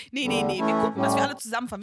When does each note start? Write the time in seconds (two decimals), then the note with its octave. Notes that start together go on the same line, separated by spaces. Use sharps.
0.22 E2 D3 G3
0.58 E3 A3 C#4 E4
0.94 A2 G3 C#4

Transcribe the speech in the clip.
Nee, nee, nee, wir gucken, dass wir alle zusammenfahren.